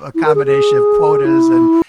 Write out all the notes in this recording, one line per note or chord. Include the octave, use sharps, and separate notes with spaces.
E4
A#4
G#4
G#4
E4